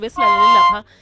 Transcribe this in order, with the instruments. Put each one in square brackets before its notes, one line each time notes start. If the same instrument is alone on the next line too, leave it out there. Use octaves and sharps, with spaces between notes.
[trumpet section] F5 C6